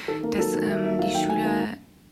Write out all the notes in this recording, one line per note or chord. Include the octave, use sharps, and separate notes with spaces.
D#3 A4
A#3 A#4
F#3 A4
D#3 A#4
D#3 E5
A#3 E5
F#3 F5
D#3 G5
D#3 G#5
A#3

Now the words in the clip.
dass ähm, die Schüler